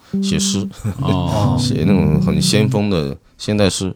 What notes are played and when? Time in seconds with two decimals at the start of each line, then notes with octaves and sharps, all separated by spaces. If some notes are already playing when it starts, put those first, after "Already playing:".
0.13 G3
0.99 C#3
1.41 A2 C#3 B3
1.82 G2 D3 G3
2.13 B2 D#3 F#3 G#3
2.53 C3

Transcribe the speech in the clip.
写诗，哦。写那种很先锋的现代诗。